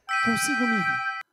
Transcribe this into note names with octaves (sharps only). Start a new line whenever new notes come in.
G5 E6 B6 D#7